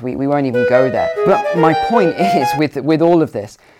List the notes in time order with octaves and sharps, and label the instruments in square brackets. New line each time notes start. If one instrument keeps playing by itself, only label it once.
[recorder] B4
D#5
E5
G#4
G#5
D5
A#4
G5
B4
F5
G#5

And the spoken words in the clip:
We, we won't even go there. But my point is with, with all of this,